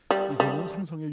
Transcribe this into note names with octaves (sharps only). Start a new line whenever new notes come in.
G3
G3